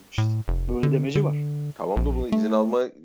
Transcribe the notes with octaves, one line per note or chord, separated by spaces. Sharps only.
A2
F1
D3
D3
A#1
A3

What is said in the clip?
demişti. Böyle demeci var. Tamam da bunu izin almaya